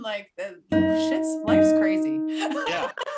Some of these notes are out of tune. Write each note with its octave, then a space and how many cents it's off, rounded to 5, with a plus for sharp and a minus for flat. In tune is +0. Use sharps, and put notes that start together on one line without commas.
D#4 +35
D#4 +10